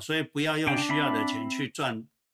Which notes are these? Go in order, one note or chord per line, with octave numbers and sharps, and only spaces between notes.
C#3 D4 G5
C4 E5 B5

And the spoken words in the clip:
所以不要用需要的钱去赚